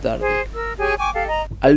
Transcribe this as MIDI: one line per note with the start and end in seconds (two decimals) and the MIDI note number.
0.21 0.41 68
0.21 0.41 72
0.54 0.73 70
0.54 0.73 88
0.79 0.95 67
0.79 0.95 68
0.79 0.95 73
0.79 0.95 80
0.98 1.10 79
0.98 1.10 80
0.98 1.10 85
0.98 1.10 86
1.14 1.26 67
1.14 1.26 69
1.14 1.26 77
1.28 1.42 75
1.28 1.42 82